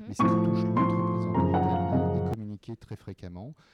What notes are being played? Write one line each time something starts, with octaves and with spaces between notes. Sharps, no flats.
A2 F3 C#6
A2 F3 C6
F#2 C#3 F3 A#5
F#5
F5
F#2 C#3 F3 D#5